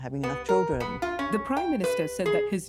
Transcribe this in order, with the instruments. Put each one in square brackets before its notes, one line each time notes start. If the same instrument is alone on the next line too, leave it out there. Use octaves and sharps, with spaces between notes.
[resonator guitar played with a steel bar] B3
A#4
B3
F4
C#4
G5
B4
G#4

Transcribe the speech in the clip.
having enough children. The Prime Minister said that his